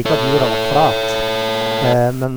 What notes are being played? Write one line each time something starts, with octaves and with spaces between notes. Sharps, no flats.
A4 C#5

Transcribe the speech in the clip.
ikke at jorda var flat, eh, men